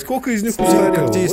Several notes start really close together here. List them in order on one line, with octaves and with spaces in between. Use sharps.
F#3 A#4 E4